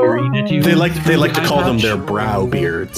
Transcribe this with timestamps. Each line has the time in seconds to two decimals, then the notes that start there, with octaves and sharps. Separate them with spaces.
0.02 D#4
0.18 C#4
0.33 G#3
0.49 F#3
0.65 F#3
0.80 E3
0.95 D#3
1.06 D#3
1.16 B2
1.90 C#3
2.04 D#3
2.20 B2
2.52 C#3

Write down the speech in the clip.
leering at you. they like they like the to eye call them their brow beards.